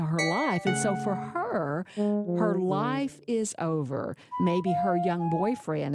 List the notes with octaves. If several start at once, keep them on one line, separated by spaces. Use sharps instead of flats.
D5 G5 B6 C#7
C#3 A3 G#4 F#5
G#3
F3
D3
B5
F5
G#5